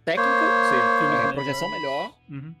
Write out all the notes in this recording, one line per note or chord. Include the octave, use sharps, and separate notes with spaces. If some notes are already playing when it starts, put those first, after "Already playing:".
A#3 C5 C#5
B5